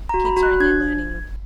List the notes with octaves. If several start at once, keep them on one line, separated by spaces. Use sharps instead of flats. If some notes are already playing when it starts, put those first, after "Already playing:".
A#5
F#4
B5
F#4
F#6
D4 G#6